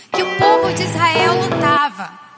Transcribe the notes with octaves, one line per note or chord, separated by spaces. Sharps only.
F#3 G4
E4 B4
A2 E3 G#3
A2 C3 G#3 F#4 A#4
E3